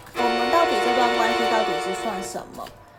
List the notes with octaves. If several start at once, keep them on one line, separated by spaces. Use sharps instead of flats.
F4 F#4 A4 A#4 D5 F#5